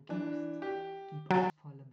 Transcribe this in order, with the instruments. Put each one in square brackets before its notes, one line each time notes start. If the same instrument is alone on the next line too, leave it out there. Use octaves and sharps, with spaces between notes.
[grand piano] E3 D4
G4
[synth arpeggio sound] F#3 [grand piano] G#5 A6 D7